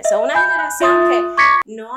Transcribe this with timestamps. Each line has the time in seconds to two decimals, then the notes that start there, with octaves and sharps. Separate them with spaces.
0.04 D#5 E5
0.35 G#5 B5 G6
0.59 F#6
0.80 F4 E5 C6 D#6 A6
1.37 C#6 D6 G#6 A#6 B6 C#7